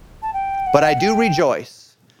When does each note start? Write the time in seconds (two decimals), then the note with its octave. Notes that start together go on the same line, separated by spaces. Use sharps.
0.22 A5
0.33 G5
0.66 F#5
0.99 G5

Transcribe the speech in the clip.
But I do rejoice